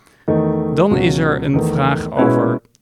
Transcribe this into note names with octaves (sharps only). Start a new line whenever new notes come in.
E2 D#3 A3 D#4
C#2 B2 F#3 C#4 F#4
E2 D#3 A3
B2 G#3 C#4 E4 B4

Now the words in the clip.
Dan is er een vraag over